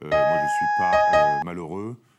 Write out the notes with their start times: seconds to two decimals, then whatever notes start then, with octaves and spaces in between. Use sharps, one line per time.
0.12 D#5 G#5
0.93 D#5
1.13 D#5